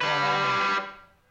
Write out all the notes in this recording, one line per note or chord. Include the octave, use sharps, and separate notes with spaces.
G3 B4